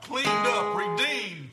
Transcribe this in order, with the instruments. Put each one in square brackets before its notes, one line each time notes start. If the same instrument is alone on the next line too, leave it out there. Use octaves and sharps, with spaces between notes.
[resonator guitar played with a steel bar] G#3 G#4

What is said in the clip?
cleaned up, redeemed